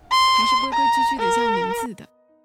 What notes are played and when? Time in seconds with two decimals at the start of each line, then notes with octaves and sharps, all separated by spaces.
0.12 C6
0.74 A#5
1.20 A#4